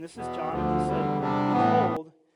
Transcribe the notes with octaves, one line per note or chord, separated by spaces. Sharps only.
E2 B2 B3
D2 D3 F3
E2 D3 G3
C3 G3 D4
A2 E3 B3